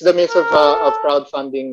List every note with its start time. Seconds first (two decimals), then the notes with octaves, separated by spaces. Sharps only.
0.29 A#4
0.52 A4